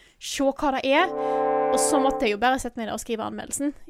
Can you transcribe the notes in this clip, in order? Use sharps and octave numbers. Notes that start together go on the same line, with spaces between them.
D3 C4